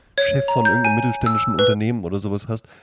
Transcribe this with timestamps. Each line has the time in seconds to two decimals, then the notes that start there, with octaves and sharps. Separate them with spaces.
0.18 C#5
0.48 A#5
0.65 G6
0.85 G#5
1.26 E6
1.59 B4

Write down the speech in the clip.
Chef von irgendeinem mittelständischen Unternehmen oder sowas hast.